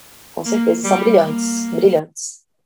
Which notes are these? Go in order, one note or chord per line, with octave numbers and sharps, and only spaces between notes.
A#3
G3
A#3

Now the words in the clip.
com certeza, são brilhantes, brilhantes.